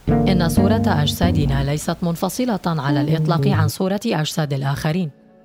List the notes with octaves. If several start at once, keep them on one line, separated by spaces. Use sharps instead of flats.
G#1 D3 E3 A#3
D2 G2 G#3 A#3
E2 G2 F#3 B3
A#1
D4
D#3
C#3
G#2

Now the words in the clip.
إن صورة أجسادنا ليست منفصلة على الإطلاق عن صورة أجساد الآخرين.